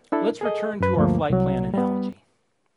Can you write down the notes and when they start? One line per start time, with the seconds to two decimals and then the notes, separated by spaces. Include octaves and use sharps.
0.12 D4 E4 A4
0.41 G#4 A4 D#5
0.80 F#2 B4
0.97 D2 G2 F3 A3 A#3
1.30 C2 F#3
1.74 G3 B3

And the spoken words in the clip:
let's return to our flight plan analogy.